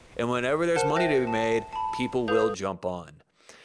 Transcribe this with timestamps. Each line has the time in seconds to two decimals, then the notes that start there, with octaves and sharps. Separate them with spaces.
0.76 A#4 C5 F#5 A5 F#6
0.96 C5 E5 G5 F#6 A#6
1.27 A5
1.73 A5 B5
2.28 A4 B4 F5 D#6 G6 F7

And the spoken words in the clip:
And whenever there's money to be made, people will jump on.